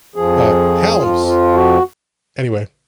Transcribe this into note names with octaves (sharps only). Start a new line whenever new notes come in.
F2 F3 G#4
F2 F3 F4
F4
F#4